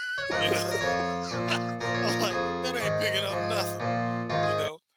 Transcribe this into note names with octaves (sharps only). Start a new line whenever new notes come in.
C#5
G#2 F3 A#4
A#4
F2 F3 C#5
A#2 F3
A#2 F3 A#4
C#5
A#4
F2 F3 G#4
G#2 D#3
G#2 F3
A#2 F3
G#2 D#3 F4
G#4